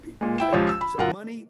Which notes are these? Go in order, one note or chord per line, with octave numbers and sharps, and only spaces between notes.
A#2 G#3
E4 G5 E7
C#2 F3 F4 G4 C5 C#5
E6
B5
F#2 F4 A#4 F#5